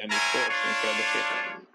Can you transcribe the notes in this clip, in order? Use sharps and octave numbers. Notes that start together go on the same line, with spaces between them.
C4 E4 A#4 C#5 G#5 A#5
D4 F4 C#5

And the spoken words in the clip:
anni scorsi credo che